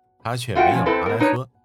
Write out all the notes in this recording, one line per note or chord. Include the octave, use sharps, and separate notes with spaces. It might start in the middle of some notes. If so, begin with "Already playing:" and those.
A3 F4 F#4 D#5 F#5 G5
F3 C#4
C4 E4 A4 B4 C5
B3 A#4
D4 D#4 B4 C#5